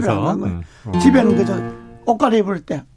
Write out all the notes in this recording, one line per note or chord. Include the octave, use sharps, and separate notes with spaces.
F3
C#4
A#3
A#2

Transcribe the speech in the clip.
집에 안 간 거예요. 음. 집에는 그저 옷 갈아입을 때.